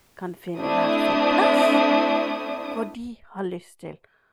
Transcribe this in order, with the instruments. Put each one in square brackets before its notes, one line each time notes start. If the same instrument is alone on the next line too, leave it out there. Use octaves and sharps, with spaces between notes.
[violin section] A3 C4 D4 E4 E5 D#6